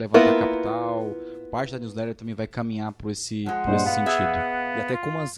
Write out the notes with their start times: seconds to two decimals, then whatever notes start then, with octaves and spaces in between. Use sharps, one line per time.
0.14 A#3 B3 E4 F4 A#4
3.46 F3 G#3 F#5
3.67 G2 A#2 C5 D#5
3.86 B3 F5
4.06 G#4 E5
4.93 F4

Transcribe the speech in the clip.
levantar capital. Parte da newsletter também vai caminhar por esse, por esse sentido. E até como as